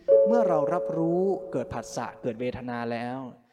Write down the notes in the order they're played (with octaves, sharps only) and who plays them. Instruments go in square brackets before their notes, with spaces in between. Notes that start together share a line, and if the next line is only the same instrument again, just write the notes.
[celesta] A4 C#5